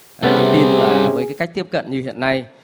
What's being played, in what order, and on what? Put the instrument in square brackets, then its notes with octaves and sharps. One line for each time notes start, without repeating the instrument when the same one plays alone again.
[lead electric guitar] C2 [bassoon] C3 [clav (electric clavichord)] A3 B3 C#4 [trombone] G#4
[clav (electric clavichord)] C#4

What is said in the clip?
Tôi tin là với cái cách tiếp cận như hiện nay